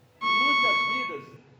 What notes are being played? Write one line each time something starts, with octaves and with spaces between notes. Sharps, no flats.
C#6